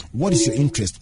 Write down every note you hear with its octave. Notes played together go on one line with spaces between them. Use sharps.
C#5
F4
E4